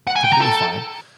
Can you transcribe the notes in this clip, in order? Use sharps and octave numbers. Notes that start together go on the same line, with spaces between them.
F#5
G#5
G5
A#5
A4